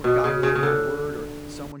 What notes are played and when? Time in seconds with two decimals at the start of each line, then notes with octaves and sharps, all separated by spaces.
0.04 B2
0.24 C#3
0.43 C#3
0.55 C#3
0.63 D3